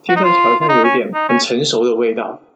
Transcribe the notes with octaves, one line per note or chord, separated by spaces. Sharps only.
F#4
D#4
F4
F4
D#4
C#4
D#4
C#4